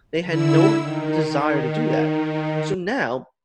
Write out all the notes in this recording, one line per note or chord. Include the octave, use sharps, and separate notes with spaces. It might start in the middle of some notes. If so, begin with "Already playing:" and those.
D3 E4 E6
D#3
D#3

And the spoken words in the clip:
They had no desire to do that. So now,